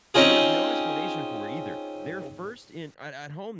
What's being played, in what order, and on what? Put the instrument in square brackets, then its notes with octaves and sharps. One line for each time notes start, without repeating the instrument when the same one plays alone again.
[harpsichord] C4 C#4 D#4 F4 G#4